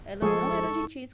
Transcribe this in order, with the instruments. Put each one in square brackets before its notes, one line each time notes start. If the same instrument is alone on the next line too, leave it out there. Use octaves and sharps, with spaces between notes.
[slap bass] F3 [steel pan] G#3 G#4 [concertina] A4 C#6